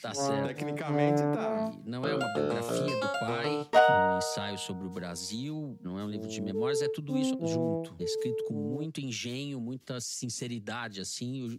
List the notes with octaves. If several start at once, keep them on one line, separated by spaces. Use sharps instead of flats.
C#3
D3
D3
A3
A1
F5
D2
A#2
A#1
C5
C#4
F5
A#2
D3
A#4 D#5 F#5 A#5
A2
A4
C4
E3
A4
D3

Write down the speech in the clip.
Tá certo. Tecnicamente tá. E não é uma biografia do pai, um ensaio sobre o Brasil, não é um livro de memórias, é tudo isso junto. É escrito com muito engenho, muita sinceridade, assim.